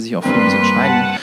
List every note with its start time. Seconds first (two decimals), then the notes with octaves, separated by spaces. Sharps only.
0.23 G2 A#3 C4 D4 B4 G5 C6
0.80 F#5 A5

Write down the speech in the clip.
sich auch für uns entscheiden.